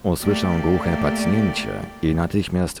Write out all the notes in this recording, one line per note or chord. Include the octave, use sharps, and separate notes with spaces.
A3 A#3 G4 D5